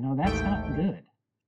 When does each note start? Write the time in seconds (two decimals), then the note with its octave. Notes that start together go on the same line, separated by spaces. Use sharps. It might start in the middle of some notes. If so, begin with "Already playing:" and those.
0.24 A1 D#2 G#2 A3 G5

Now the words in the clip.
know, that's not good.